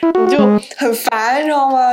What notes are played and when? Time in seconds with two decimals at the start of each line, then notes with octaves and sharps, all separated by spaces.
0.03 E4
0.15 F#4
0.27 F#4
0.39 G#3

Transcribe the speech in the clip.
你就很烦，你知道吗？